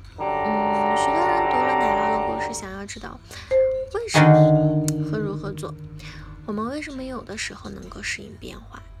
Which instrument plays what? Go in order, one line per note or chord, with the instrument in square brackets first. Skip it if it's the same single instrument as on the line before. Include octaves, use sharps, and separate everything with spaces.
[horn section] F#2 D3 G3 A#5
[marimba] C5
[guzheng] D3 D#3 D4 D#4 F#4 G#4